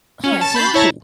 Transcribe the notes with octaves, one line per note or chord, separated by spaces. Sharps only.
C#4
A5 A6
B5 G6 A6 C7
E4 C#5 A5 A#5